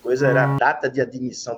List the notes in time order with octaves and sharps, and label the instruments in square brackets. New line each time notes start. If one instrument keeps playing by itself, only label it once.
[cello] C#3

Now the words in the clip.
coisa era a data de admissão.